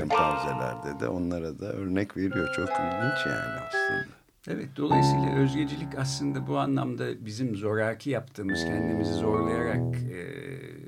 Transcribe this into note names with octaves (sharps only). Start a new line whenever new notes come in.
A4 A#4 F5 A5 C6 D6
C4 F6
B3 G#4 E5
F#6
G4 G#6
C#2 A5
E2 A6
C#6
B2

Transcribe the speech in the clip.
şempanzelerde de onlara da örnek veriyor. Çok ilginç yani aslında. Evet dolayısıyla özgecilik aslında bu anlamda bizim zoraki yaptığımız kendimizi zorlayarak e,